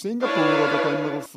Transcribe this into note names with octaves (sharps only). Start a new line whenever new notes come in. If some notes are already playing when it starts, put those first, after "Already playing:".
D4 E4 B4 C#5 F5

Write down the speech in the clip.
Singapur oder gehen wir auf,